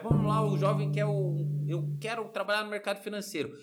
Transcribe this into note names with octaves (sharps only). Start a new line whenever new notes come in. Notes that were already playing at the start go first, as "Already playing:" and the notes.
D3 G3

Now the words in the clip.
Vamos lá, o jovem quer o, eu quero trabalhar no mercado financeiro.